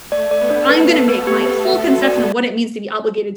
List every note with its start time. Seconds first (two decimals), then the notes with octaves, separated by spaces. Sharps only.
0.12 A3 D5
0.31 D5
0.41 B3
0.50 D4
0.70 A4 B4
0.89 B4
1.08 B3
1.27 G4
1.46 B4
1.65 E5
1.85 F#4
2.04 D5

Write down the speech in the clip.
So I'm going to make my whole conception of what it means to be obligated